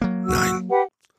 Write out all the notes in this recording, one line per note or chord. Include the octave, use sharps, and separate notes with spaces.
F#3 A#3
F#4 E6
G4 B4 F#5